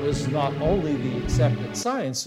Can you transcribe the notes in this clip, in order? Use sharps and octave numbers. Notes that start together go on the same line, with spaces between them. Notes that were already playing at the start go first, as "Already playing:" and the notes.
Already playing: A2 E3 A3 C#4 G#4
D3
B2
A2 C#3 G#3 D4 F#4
C#3
B2